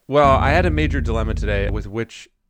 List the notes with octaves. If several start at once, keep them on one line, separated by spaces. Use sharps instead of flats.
G1 D#2